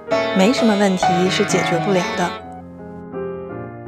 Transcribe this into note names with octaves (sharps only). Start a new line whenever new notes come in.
A3 C#4 E5
G#3 B3 E5
D#3 F#3 F#5
D#3 F#3
C#3 E3
D#3
F#3 A3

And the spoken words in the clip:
没什么问题是解决不了的。